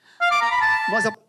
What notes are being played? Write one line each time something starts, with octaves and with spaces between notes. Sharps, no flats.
F5
D6
A#5
B5
A5